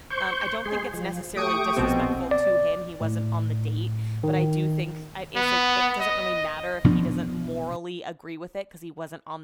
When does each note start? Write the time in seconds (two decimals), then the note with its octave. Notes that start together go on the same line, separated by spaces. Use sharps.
0.10 C5 C#6 G6
0.65 G#3 G#4 C6
0.94 F3
1.36 A3 G4 C#6 D#6 D7
1.77 A#1 B2 C4
2.31 D5
3.01 A2
4.23 D#3
5.36 B3
6.00 D#5
6.84 B2 F3 D4